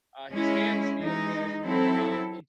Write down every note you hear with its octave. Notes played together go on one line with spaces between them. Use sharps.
G#3 C#4 E4
E3 G#3 D#4
F#3 C4 E4 A4